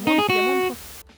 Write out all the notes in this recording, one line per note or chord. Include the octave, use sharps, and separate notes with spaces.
D#4
G#4
F#4